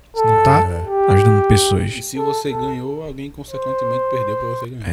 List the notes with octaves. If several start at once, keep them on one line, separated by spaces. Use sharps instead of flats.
A4
G4
A4
A4
C5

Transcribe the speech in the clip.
Você não está É. ajudando pessoas. E se você ganhou, alguém consequentemente perdeu pra você ganhar.